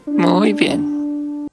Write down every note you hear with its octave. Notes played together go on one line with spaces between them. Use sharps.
D4